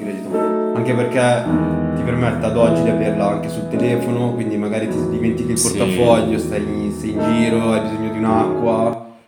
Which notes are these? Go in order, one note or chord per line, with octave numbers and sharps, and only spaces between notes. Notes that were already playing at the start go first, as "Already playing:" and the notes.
Already playing: F#3 A3 D#4
F#3 A3 D#4 A4
E2 D#3 G#3 B3
E3 B3 E4 G#4 B4
G#3 C#4 F#4 C#5
E2 D#3 F#3 B3
E2 D#3 F#3
D#3 A3 D#4 A4
F#2 D#3 F#3 C#4 G#4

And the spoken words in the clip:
credito. Anche perché ti permette ad oggi di averla anche sul telefono, quindi magari ti dimentichi il Sì. portafoglio, stai, sei in giro, hai bisogno di un'acqua,